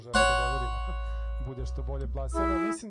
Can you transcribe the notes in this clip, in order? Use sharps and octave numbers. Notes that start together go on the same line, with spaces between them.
A1 C#5 F#5 C6
B1
E4 G#4 E6